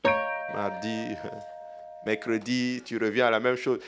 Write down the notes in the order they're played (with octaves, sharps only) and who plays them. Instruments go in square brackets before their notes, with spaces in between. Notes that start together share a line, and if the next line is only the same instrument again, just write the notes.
[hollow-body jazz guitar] C#5 [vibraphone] D#5 F5 [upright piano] A#5 G6 D7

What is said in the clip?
mardi, mercredi, tu reviens à la même chose.